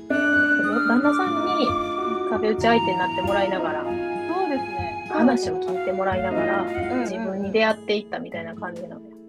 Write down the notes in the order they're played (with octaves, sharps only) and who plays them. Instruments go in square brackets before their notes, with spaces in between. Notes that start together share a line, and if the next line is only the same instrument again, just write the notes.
[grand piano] D4 [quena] F#6
[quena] D#6
F6
D6
[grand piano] D#4
F4
F#4
[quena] A#5
[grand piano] F4
D#4
[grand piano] F4 [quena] G#5
[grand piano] F#4
[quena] F5
F5
[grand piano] D#4
[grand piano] F4 [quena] D#5
[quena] F5
F#5
F5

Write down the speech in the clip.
旦那さんに壁打ち相手になってもらいながら、そうですね。話を聞いてもらいながら、自分に出会っていったみたいな感じなのよ。